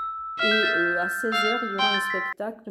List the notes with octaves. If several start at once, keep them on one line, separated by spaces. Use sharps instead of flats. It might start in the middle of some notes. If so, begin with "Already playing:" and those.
Already playing: E6
E5 F6
G6
A6
G6
F5 E6
G5 C6
A6
B6